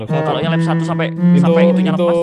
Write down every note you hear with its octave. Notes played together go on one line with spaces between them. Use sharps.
D#3
E3
F3
F#3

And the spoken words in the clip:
lab satu Kalau yang lap satu sampai itu sampai itunya itu lepas